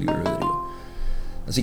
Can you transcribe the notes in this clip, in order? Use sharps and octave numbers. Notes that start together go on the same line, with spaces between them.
D#4
E4
F4